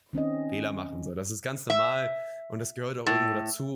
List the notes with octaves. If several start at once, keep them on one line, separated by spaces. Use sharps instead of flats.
D#3 C4 C#4 D#5
E5
A2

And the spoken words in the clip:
Fehler machen. So, das ist ganz normal und das gehört auch irgendwo dazu.